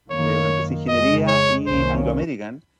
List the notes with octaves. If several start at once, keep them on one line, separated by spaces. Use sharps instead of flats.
F#2 D#3 A#3 C#5
F2 C#3 G#3 D#5
C#5
C2 C3 D#3 A#3 C#4 C5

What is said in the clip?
eh, una empresa de ingeniería, y Anglo American,